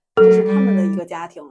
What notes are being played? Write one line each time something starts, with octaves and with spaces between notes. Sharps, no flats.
F#3 A4
G3